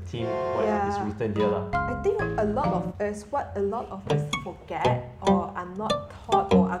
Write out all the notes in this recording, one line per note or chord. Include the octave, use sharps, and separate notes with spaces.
F3 A3 F4 F#4 C5 F5
F#3 G#4 B5
F#1 C#2 F5 C6 F6
A1 A2 E3 E4 G#4 G#6
A1 D#3 F3 F#3 F5 A#5
D3
C#6
B2
G3
D5
G4
F#2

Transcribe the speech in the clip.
team, what is Yeah. written here. lah. I think a lot of us, what a lot of us forget or are not taught or are